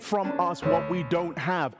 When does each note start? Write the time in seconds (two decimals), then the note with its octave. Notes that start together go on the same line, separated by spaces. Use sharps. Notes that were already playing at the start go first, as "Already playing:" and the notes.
0.23 C#4 D4
0.62 D2 B4 C#5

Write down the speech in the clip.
from us what we don't have.